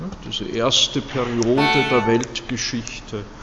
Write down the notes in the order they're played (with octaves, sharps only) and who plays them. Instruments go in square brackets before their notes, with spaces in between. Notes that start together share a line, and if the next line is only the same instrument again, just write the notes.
[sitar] A3 [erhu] F#5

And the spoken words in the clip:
diese erste Periode der Weltgeschichte